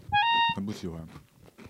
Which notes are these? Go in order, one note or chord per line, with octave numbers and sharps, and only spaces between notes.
G#5
A#5